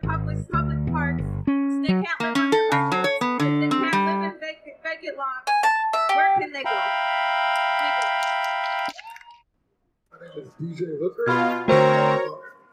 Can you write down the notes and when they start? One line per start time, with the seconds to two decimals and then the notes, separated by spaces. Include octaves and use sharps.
0.03 G#1
0.53 D2
0.87 E2
1.18 G1
1.47 C#4
1.88 F#3
2.20 A#3
2.35 C#4
2.52 A4
2.72 C#3
2.92 F#3
3.04 C#5
3.21 B3
3.39 D3
3.71 C4
3.93 G3
5.47 G#5
5.63 A5
5.93 E5
6.09 G4
6.65 E5 F5 G5 A#5 B5
11.26 B2 F4 B5 F6 G#6
11.68 D3 A3 C4 F#4 A#4 C5 C#5 A#5